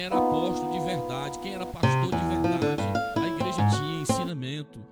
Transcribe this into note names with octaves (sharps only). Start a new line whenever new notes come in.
A#3 B3 D#4 F4
C3
E2
F3
D3
G2
F5
E4
C4
G#2
F#4
C4